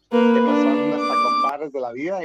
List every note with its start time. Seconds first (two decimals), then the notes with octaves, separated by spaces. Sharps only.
0.12 A#3 B4
0.47 D4
0.99 D6